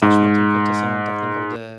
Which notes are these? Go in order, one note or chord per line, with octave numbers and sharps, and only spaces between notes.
G#2